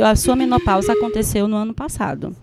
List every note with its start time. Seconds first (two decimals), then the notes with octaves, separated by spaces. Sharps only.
0.24 F4
0.38 E4
0.53 F4
0.67 F#4
0.82 G#4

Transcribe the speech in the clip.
a sua menopausa aconteceu no ano passado.